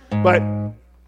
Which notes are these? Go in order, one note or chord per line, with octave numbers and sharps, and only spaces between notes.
G#2